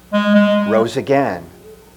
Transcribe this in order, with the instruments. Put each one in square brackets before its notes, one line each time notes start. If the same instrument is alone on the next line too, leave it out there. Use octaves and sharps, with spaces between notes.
[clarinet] G#3
G#3